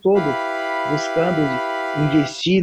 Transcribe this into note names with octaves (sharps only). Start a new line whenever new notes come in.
E4 G4 B4 F5 B5